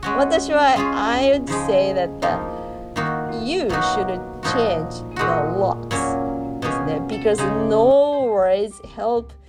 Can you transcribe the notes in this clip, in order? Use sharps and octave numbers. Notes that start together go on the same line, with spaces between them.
G#3 C#4 F#4
G#3 C#4 F4 G#4
C#3 F3 G#3 D#4 G#4
F3 A#3 D#4
D#3 A#3 D#4 F#4
B2 F#3 A#3 D#4 F#4
A#2 F3 A#3 D#4 F#4
A#2 G#3 D#4 F#4
A#2 F#3 A#3 C#4
B2 A#3 C#4 G#4
C#3 G#3 D#4 G#4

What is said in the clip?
私は I would say that the you should change the locks ですね。Because no words help